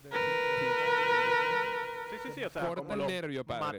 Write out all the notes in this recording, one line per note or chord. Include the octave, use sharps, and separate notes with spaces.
A#4 B4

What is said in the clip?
De, derrotar. Sí, sí, sí, o sea, Corta como el lo nervio, padre.